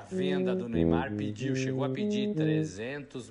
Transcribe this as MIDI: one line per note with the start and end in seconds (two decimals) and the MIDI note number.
0.12 0.60 54
0.74 0.98 40
1.07 1.30 44
1.40 1.96 48
1.97 2.31 56
2.35 2.63 51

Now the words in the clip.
venda do Neymar, pediu, chegou a pedir 300